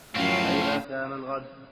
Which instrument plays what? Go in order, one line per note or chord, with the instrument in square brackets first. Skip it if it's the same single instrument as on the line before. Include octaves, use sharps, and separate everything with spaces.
[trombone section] F#2 F3 [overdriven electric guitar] A2 [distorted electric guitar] D3 C4 [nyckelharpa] C#4 F5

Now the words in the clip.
فإذا كان الغد